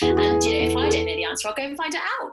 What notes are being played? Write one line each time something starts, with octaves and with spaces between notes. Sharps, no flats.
E2 G#4
F#4
G#4
E2
A4
E2
G#4
A4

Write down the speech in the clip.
And you know, if I don't know the answer, I'll go and find it out.